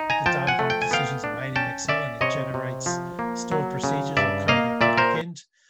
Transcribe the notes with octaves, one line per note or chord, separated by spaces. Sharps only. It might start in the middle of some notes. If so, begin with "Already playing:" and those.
Already playing: D#4
G#5 A#5
F3 G5 A5
F#5 G#5
A3
G5
G#5
B3 F5 G5
D4
C#4 G5 A5
C#4 D5 E5
C3 C#5 D#5
C3
F3
A#3
F#3
C#3
G2 D5 E5
A#3 D#5 F5
A#2 D5 E5
A#4 C5